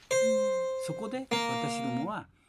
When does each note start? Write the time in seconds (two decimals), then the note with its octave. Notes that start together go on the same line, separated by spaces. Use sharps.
0.11 C5
1.31 A#3